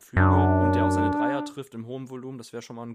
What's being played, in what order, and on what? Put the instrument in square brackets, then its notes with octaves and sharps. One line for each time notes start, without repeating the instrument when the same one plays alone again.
[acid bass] F#2 [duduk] D4